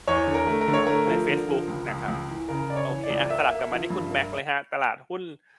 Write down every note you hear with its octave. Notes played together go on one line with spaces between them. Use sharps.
E2 C#5
D3
A#4
A3
A#4
D3
C#5
A3 A#4
F3
D3
F3
C#2
C#2
C#2
E3
C#3 A#4
C#3 D5
C#5
E3
D5
C#2
A#3 E5
A#3
F3
G2
A#3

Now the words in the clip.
ครับใน Facebook นะครับ โอเคอะสลับกลับมาที่คุณแม็กเลยฮะ ตลาดหุ้น